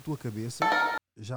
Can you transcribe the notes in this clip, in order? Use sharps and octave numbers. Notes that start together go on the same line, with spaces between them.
A4
A#4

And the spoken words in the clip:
tua cabeça já